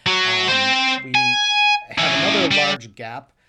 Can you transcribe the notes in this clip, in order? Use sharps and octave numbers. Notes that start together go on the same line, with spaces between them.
F#3
C4 C5
G#5
C#4 E4
G3